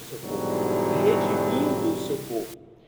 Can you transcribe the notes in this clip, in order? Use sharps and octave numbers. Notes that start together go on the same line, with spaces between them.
G#2 B2 D3 E3 F#3 G3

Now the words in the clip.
seu povo, redimindo o seu povo.